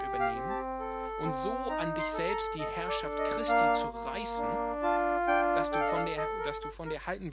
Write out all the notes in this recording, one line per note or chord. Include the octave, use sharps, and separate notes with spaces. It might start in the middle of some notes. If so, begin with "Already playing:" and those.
Already playing: G4
F5
C4
A5
A4
C4
D#4 A#5
C6
A4
A#5
A4 D#5
D5
D4
D#5
A#3 F5
A#3
D4
F4 A5
D4 G5
A4 G5
F5
D#5
F5
A4 D#5
A#4
A4
A#4